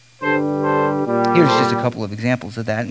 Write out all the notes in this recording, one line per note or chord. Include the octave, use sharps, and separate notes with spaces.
G2 D3 G3 A4 C5
A4 C5
A#2 G3
A4 C5